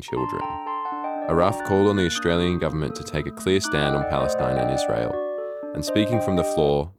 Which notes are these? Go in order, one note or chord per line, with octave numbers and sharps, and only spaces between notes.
A#5
D4 A5 C6
A4 G5 A#5
A4 A5 C6
F#5 A5
D4
D#5 G5
D4
D5
F#4 G5 A#5
F#6 A6
A#3
A#3
F#6 A6
D4 D#6 G6
F#4
A#3
A4
A3
A3
D#4 D6 F#6
F#5
D#5 G5
A4
D5 F#5
A3
C5 D#5
A4 D5 F#5
D#5 G5
D4
D5 F#5
D4
F#4 D5
A4
D4
D4 C5 D#5
D4 D#5 G5
G4 D#5 G5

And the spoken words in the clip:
children. Arraf called on the Australian government to take a clear stand on Palestine and Israel. And speaking from the floor,